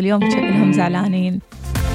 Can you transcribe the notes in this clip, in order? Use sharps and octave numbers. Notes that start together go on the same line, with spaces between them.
A3
C4
F4
D3